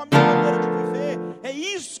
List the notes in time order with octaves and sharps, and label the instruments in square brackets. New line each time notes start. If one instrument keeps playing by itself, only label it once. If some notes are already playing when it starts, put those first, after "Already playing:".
[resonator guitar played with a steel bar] D3 F3 A3 B3 F4 A#4